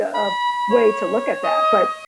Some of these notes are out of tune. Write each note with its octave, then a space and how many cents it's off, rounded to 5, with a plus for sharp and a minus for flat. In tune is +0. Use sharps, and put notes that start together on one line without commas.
B5 -25
C#5 -15
D#5 +20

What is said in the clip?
of way to look at that. But